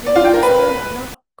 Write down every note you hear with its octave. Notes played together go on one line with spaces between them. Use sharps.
D5
F4
G5
A#4
B4